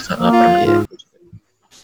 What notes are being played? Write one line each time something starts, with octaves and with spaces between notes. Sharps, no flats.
A#3
F4
G#2 F4